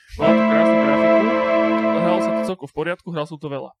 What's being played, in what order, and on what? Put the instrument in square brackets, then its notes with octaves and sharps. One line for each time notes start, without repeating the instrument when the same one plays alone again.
[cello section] A3 E4 C5 D5 E5